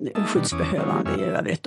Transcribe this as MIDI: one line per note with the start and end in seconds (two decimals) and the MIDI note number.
0.15 0.33 56
0.15 0.33 58
0.15 0.33 63
0.15 0.33 76
0.15 0.33 81
0.36 0.47 47
0.36 0.47 51
0.36 0.47 55
0.36 0.47 62
0.52 0.72 40
0.52 0.72 61
0.52 0.72 86
0.52 0.72 87
0.78 1.01 51
0.78 1.01 53
0.78 1.01 54
0.78 1.01 56
0.78 1.01 58
0.78 1.01 61
1.06 1.15 41
1.06 1.15 55
1.06 1.15 73
1.06 1.15 76
1.06 1.15 80
1.06 1.15 89
1.18 1.40 76